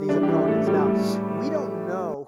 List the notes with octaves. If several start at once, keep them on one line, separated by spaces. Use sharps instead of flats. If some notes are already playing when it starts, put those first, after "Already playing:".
Already playing: G3
E3 D4
G4
E3 E4
A2 A3 A4
A2 G3 G4
A2